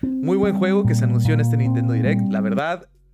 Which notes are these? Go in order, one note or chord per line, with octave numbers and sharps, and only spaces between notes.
C4
G3
A#2
A#2
C4
G3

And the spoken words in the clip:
muy buen juego que se anunció en este Nintendo Direct. La verdad,